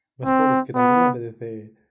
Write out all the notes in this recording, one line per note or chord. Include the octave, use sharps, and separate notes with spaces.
C4
B3